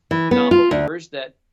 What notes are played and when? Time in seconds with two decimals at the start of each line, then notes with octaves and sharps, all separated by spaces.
0.11 E3
0.31 B3
0.51 F4
0.71 D2